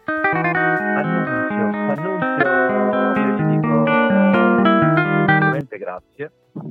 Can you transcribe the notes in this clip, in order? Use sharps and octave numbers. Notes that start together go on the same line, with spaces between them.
D#4
G4
E3 F#4
F4
D#4 F#4
G#3
C4
D#4
G#3
D#4
D#4
C4
F4
C4 F#4
G#3
C4
G#3
D#3
A#3
D4
G3
A#3 F4
G3
E4
D#3
F4
G3
D#3 G4
G4